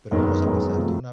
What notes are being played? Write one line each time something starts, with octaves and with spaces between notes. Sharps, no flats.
F#2 D#3 G#3 B3
F#2 D#3 G#3 B3
C3 F3 A3